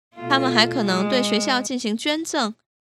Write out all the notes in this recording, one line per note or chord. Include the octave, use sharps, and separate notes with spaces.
B2 A3 F4
G#3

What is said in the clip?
他们还可能对学校进行捐赠，